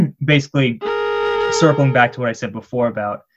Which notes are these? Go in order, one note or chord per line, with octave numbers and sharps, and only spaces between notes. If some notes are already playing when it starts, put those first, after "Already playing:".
G#4 A#4